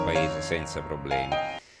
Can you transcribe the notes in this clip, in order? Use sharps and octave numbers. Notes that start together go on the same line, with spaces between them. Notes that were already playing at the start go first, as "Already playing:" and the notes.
Already playing: F2 D#3 A#4 C#5
C#5 F5
F5 G#5
D#5 G5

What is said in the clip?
paese senza problemi.